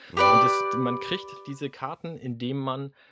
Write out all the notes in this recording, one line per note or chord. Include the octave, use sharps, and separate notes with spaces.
G4 B4 D5